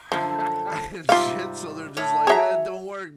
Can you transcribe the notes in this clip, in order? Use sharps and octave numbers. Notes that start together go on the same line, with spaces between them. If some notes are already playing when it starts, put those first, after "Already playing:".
F#2 D3 F3
G#2 C3 G3 F4 F5
A2 C#5
F#3 G#4 C#5 E5 A#5